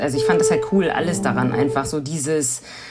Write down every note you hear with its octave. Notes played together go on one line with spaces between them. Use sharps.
A4
A2 G3
A4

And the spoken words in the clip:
Also ich fand das halt cool, alles daran einfach so dieses